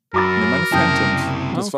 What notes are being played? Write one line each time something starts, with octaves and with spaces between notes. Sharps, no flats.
F#2 F#4 A#4 A#5 B5 D6 E6 A6
F#1 C3 E4 G5 A5 D#6 G6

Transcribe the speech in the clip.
Ne, meine Phantoms. Ah, Das okay.